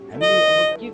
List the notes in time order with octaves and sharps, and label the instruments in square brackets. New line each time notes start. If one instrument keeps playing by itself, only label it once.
[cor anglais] D#5